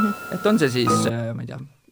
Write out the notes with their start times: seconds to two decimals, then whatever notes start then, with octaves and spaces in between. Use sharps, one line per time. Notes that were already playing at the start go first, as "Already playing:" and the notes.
Already playing: E6 F6
0.87 A2 E3 D#6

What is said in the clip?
-hmm. et on see siis, ma ei tea,